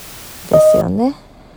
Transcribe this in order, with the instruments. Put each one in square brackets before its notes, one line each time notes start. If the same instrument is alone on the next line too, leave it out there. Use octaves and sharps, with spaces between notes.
[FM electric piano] D#5